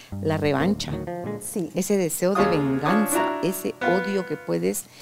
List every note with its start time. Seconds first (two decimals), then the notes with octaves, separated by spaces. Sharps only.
0.12 G2
0.58 D#1 G#2 A#3 C4
0.71 D1 D#2
0.89 D2 A2 D#3 F#3
1.07 F3
1.24 A#2 D3 G3 G#3
2.35 D#2 G#3 C#4 F4 D#6
2.85 F3 C#4 D4 C#5 D6 D#6
3.12 D4 E4 F#4 A#5
3.81 B3 F4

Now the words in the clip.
la revancha. Ese deseo de venganza, ese odio que puedes